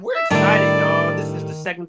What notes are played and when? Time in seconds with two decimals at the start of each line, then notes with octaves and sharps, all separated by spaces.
0.15 E5
0.31 A2 D#3 G3 D4 E4 D5